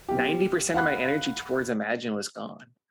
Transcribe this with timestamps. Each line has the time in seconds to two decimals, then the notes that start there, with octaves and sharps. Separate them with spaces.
0.09 B1 G4
0.74 F5 F#5 B5 F#6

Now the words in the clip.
90% of my energy towards Imagine was gone